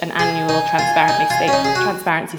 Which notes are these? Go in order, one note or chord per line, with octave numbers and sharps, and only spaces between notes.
G#4 G#5
D#4
F4
D#4
F4
C#4
D#4
G#4
F#4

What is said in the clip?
an annual transparently state, transparency